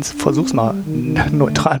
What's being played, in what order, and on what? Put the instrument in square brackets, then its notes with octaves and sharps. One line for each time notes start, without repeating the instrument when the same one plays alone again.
[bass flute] D4
D#4
C4
A3
G3
D#3
D#3
[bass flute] D3 [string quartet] A3
[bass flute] D3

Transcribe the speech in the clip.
es, versuch's mal neutral